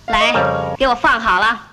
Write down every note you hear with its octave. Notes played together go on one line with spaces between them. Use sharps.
F5
D#5
F2 C#3 G3 A#4 C#5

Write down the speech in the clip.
来，给我放好了。